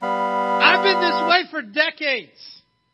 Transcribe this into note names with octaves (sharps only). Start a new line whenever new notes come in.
G3 B3 F5 B5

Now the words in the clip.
I've been this way for decades.